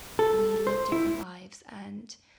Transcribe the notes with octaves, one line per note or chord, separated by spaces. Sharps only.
A4
C5
E4